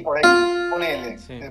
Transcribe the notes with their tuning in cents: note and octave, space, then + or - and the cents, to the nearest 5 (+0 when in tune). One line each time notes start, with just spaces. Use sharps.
F4 +0